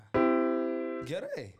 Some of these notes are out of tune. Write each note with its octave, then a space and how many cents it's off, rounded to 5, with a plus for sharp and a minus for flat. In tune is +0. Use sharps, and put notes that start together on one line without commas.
C4 -20 E4 +15 G4 +0